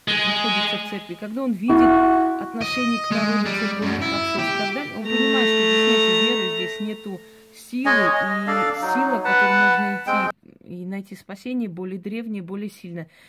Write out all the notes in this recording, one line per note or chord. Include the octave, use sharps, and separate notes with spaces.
G#3 G#4
E4 F#4
D#5
G#3
G3
F#2
E4
G4
A3 A#5
G#3 C#5 D#5 G#5
D#5
D4 A4 D5 F5
F#3 D#4
B4 F#5 A5
G#3 C4 G5